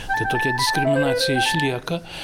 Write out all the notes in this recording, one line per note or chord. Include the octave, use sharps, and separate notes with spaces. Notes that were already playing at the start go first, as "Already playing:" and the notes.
G5
A5
G5
A5
B5
A5
G5
E5
C5
B4
C5
G5
A5
A5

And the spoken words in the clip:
Tai tokia diskriminacija išlieka,